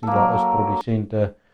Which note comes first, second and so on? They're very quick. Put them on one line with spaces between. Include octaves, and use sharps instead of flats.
A4 A#3 F#3 A#4